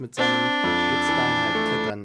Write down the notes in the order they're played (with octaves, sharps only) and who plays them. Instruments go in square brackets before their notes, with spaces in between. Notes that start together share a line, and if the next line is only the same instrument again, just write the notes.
[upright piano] C4 [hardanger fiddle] D4
[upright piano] F2
E3
A3